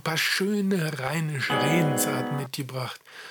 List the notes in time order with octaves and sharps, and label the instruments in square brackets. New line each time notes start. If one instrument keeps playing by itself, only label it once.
[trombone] G#2 [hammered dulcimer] F#3 G3 G#4 [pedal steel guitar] B3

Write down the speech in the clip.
paar schöne rheinische Redensarten mitgebracht